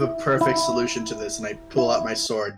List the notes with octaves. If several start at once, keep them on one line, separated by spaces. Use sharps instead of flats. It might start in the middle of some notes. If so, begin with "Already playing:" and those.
Already playing: E4
E4
E4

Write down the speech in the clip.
a perfect solution to this, and I pull out my sword.